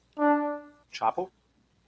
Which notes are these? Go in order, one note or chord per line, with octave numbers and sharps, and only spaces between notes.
D4